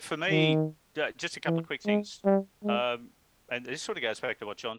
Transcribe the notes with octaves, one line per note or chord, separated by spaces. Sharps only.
D#3
E3
G#3
G3
G#3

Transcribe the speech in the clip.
for me, just a couple of quick things. Um, and this sort of goes back to what John